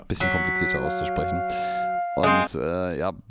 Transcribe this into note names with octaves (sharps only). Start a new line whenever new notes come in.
F#3 B6
F5
G#3 C4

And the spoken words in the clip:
Bisschen komplizierter auszusprechen. Und äh, ja,